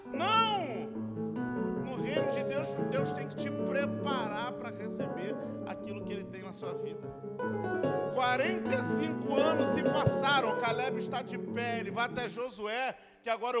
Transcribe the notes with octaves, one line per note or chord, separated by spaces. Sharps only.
B3
A2 C#4
E3 A3
B2
A3
A2
E3 A3
B2 B3
F#3 A3
C#3
E3 A3
C#3 C#4
G#3
C#3
E3 A3
D3
G#3
A2 D4
F#3 A3
A2
F#3 A3
C#4
C#3 D4
G#3
A2
F#3 A3
D3 C#4
B3
A3 D4
C#4
A2 D4
G#3
A2
F#3 A3
B2
G#3
C#3 A4
G#3
C#3
G#3
B4
A2 A4
G#4
G#3 F#4
E4
D3 C#4
G#3
B2
A3
A2 B3
E3
A3
B2
A3
D4
C#4
A2 B3
C#4
F#3 A3
B3
B3
D3 C#4
F#3 A3 C#4
D3 D4
E4
G#3 B4
B4
D3 A4
F#3 A3
C#3
F#3 A3
A2
F#3 A3
C#3
E3 A3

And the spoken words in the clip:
Não! No reino de Deus, Deus tem que te preparar para receber aquilo que Ele tem na sua vida. 45 anos se passaram, Caleb está de pé, ele vai até Josué, que agora é